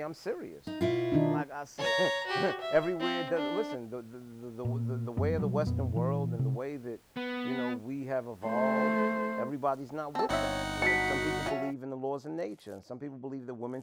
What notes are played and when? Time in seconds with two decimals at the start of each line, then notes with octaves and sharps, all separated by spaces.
0.67 D#4
0.81 B2 E4 F4
1.12 D#3 D4 D#4
1.78 C#5 A#5
2.26 F#4 G4
2.60 E5
3.00 C4
3.36 D4
4.65 A#2
5.17 G1 F#2 F3 B3
5.38 B2 F#3 G3
5.67 F2 A#2 B3
5.94 A#2 E3
6.39 C3
7.17 B3
8.47 A3 C5
10.15 C4 A4 A5
10.29 G1 C4 D#4 C5 C#5 E5 F#5
10.82 F#3 F#4 A5 B6 C#7
11.46 F3 F#3 C#4 E5